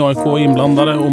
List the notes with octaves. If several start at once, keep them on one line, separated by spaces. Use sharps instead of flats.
B2 A#3 D#4
F4
D#4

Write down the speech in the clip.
AIK är inblandade och